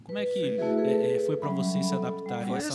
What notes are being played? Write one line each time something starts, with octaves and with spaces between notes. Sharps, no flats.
B4
A3 E4 F#4 G#4 E5
G#4 A4 B4
F#3 G3 C#4 E5 B5
A4
G3 F#5